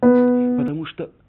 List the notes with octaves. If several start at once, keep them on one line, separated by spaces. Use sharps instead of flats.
B3